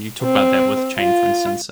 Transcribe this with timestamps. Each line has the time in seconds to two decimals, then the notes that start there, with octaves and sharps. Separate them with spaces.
0.23 C4
0.98 F4